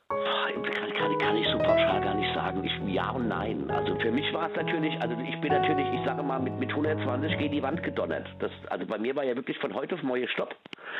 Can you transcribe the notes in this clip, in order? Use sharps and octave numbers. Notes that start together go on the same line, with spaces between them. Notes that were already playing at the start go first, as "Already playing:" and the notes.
G#3 C#5 C#6
G#3
D#3 B4 B5
G#4 G#5
E1 D#4 D#5
D#5
E4 E5
E1 F#4 F#5
E1
E1
D#2
G#1 G#4 G#5
G#3
E3
E3
G#1 F#4 F#5
E3
G#2
G#2
F#1
F#1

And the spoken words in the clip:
Kann, kann, ich so pauschal gar nicht sagen. Ich, ja und nein. Also für mich war es natürlich, also ich bin natürlich, ich sage mal, mit, mit 120 gegen die Wand gedonnert. Das, also bei mir war ja wirklich von heute auf morgen Stopp.